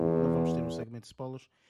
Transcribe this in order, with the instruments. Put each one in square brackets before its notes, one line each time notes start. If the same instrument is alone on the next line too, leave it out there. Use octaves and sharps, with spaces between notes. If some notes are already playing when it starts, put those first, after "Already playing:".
Already playing: [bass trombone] E2